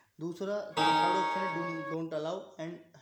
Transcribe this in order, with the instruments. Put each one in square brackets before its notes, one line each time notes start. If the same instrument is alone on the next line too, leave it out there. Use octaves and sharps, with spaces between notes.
[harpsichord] C#4 D#4 [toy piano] A#4 G5 G#5 [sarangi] C#5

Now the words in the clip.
दूसरा थर्ड ऑप्शन है don't allow and